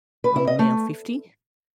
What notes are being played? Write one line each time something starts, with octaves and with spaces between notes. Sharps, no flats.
B4
E4
D#5
A3